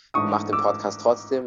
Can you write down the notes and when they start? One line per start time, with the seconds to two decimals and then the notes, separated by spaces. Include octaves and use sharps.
0.14 G#2 E3 A3 D4 C#6 D#6
0.53 D6 E6